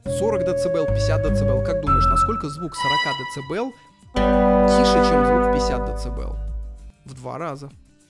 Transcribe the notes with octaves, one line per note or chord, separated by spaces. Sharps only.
E1 C#5
G#1
G#1 G3
F1 E2 E6
B5
G#1 G3 B3